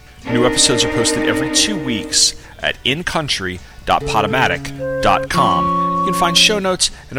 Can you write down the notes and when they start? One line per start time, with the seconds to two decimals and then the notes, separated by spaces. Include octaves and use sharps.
0.25 C4 D4 D#4 A#4
4.00 C#3 A4
4.79 C5
5.34 F3 C#4 C#6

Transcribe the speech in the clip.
New episodes are posted every two weeks at incountry.podomatic.com you can find show notes and